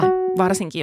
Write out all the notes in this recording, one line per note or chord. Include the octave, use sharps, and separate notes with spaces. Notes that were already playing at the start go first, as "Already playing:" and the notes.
F#4